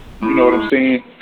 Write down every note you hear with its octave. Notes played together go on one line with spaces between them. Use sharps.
A2
G#3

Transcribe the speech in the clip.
you know what I'm saying?